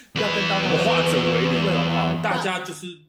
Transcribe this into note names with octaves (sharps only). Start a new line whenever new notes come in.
E2 B4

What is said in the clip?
要跟到他。我们化整为零，好不好？大家就是